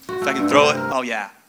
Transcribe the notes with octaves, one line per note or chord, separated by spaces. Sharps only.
F#4
A3
G2
C3
A#4